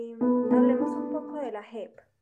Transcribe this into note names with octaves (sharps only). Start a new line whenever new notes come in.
B3
A3
B3
D4